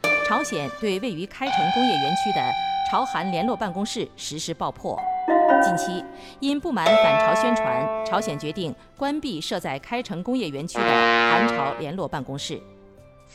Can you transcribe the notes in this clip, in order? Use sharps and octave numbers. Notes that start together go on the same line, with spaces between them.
D5
F#5 G5
F#5
E4 F#4 D#5 F5
C#4 C#5 F5 B5
A3 E5
A#2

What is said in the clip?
朝鲜对位于开城工业园区的朝韩联络办公室实施爆破。近期，因不满反朝宣传，朝鲜决定关闭设在开城工业园区的韩朝联络办公室。